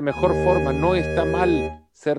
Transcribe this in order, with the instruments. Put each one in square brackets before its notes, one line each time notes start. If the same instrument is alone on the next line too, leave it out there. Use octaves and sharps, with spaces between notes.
[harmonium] D#2 G#5